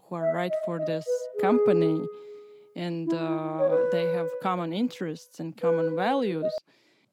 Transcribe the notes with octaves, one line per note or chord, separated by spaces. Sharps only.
E5
D#5
D#5
B4
G#4
E4
E4
C#5
B4
B4
D#5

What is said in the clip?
who are right for this company and uh, they have common interests and common values